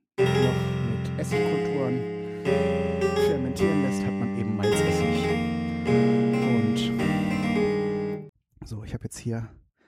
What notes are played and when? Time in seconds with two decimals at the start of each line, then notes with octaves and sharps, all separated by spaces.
0.18 F2 C3 G3
0.26 A#4
0.35 G#4
0.42 A#4
1.31 G#2 F3 G#3
2.45 F2 C#3 G3
3.01 G4
3.16 G#4
3.59 G2 G3
4.63 G#4
4.72 F2 D#3 G#3 A#4
4.87 C4
5.00 A#3
5.15 C4
5.24 G#3
5.29 A#3
5.86 C2 A#2 G#3
6.34 C4
6.42 A#3
6.99 G2 D#3 G3
7.31 C4
7.43 A#3
7.56 G#3